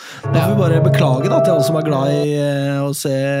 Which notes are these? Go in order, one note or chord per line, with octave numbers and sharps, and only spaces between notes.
A2 C#3
D#3 A3
G4 E5
F#4
E3 G4